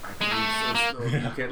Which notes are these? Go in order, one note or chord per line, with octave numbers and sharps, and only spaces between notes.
G#3
A3
A#3